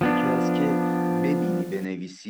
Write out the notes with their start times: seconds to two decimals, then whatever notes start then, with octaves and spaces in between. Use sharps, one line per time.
0.01 F3 B3 D4